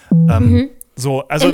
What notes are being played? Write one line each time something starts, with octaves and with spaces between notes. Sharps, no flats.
E3
F#2
F#2